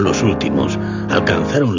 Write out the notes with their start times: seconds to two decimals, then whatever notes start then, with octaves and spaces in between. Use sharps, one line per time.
0.05 D#2 D3 G#3 C4 G4
0.57 G#1 G#2 F3
1.10 D#2 D#3 G#3 C4 G#4
1.28 A#4